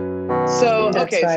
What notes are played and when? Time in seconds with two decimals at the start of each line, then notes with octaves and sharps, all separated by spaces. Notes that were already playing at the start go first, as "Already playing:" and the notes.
Already playing: F#2 F#3 C#4 B4
0.29 B2 D#3 F#3 C#4
0.78 F#3 B3 G#4